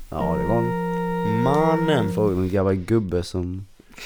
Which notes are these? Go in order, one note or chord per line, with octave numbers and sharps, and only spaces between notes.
F3 A#4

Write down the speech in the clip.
Ja det var det. Mannen. Frågade någon gammal gubbe som